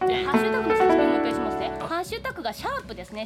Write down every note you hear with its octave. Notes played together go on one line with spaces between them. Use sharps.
F#4
A3
A4
F#4
E4
D4